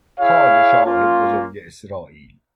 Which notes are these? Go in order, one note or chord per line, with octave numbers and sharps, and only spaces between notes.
E4 G#4 C#5 F5
A#3 C#4 F4